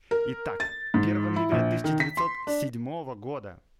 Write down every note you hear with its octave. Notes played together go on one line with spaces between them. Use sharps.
A#4
A6
G#2
E4
A#1
D#3
B6
C6
D4